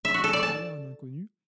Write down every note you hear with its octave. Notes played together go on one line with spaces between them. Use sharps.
E5
F#4
A4
D5
A5